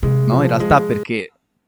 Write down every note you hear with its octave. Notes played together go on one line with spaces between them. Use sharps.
C3 G#3
F3
G#3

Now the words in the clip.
no? In realtà perché